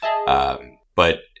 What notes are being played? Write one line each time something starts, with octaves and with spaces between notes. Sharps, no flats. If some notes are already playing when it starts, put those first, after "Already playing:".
G#4 D#5 E5 A5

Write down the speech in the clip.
Um, but